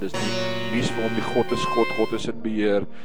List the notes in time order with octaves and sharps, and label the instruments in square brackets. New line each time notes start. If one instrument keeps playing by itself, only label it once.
[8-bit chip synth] A#2 [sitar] F#3
[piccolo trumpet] G5
[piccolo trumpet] C5 [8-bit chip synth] C6